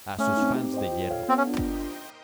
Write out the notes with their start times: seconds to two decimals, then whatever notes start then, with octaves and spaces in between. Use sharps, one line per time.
0.18 A3 C#4
0.37 C4 D#4
0.55 G4
0.74 C5 D#5 G5
0.92 F4
1.11 A4 C#5 F5
1.28 B3 C4
1.38 C#4
1.47 D4 F4